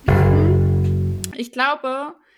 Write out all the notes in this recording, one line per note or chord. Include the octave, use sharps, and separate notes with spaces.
F#1